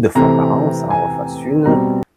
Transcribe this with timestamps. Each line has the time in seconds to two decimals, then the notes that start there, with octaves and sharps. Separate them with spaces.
0.15 C3 E3 A3 C4 A#5
0.91 G#5
1.65 B2 G3 C4 A#5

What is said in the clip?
deux fois par an, ça en refasse une